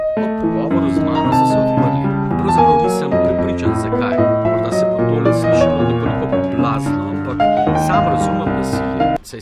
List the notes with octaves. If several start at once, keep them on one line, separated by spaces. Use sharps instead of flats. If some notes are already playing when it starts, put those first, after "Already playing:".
Already playing: D#5
A3
E3
F#2
D#3
A#5
C3
A5
G#3
C#3
G3
E2
A5
A#3 G#5
F#3
F2 D#5
F2
A2
B3
E5
A2 D#5
F3 E5
F#3 D#5
A#2
E3 D5
D#5
E2
C#5
A#2
C2
F#2 C#5
C#3
G2
D3
G#3 F5
F#5
D#2
G5
G#2 F5
G3
C2
C2
D#3 F5